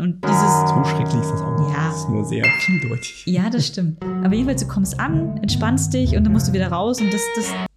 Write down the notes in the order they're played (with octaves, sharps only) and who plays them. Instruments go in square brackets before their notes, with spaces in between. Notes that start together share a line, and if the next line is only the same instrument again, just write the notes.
[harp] F#2 D#3
[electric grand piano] C7 E7
[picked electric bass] F#3
A1
C2
C2
[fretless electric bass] D3 G#3 A3
G2 D#3 B3
D#2 B2 A3
F#2 C3 F3
[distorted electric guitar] A#4
F#2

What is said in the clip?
Und dieses. So schrecklich ist das auch nicht. Ja. Das ist nur sehr vieldeutig. Ja, das stimmt. Aber jedenfalls, du kommst an, entspannst dich und dann musst du wieder raus und das, das,